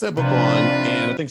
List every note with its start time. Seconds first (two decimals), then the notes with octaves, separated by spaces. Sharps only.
0.17 C3 D#3 F3 D4 F4 B4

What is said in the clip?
that book on, and I think